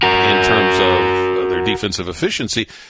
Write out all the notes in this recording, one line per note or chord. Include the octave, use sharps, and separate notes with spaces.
F#4 A#4